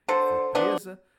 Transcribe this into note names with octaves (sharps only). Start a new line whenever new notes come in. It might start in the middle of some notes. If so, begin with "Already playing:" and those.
D3 A4 C5
F3 B3 D4